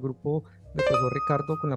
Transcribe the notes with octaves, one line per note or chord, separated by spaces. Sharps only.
C5
D5
D#6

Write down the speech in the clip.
grupo del profesor Ricardo con la